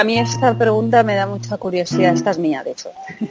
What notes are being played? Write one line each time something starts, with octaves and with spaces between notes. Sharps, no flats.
A#2 A#5
D3 B3 E4 F4